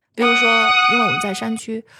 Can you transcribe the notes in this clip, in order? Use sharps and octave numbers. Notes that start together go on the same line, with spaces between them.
F#5 D#6